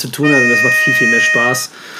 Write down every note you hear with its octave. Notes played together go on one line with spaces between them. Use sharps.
D#5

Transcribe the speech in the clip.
zu tun hat und das macht viel, viel mehr Spaß.